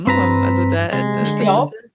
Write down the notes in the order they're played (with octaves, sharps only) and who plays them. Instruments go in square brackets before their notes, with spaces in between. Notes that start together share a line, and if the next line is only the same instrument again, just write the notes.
[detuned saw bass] G2 [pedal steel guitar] C4 B4 A#5
[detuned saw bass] C3 [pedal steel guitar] G#3
[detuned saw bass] D3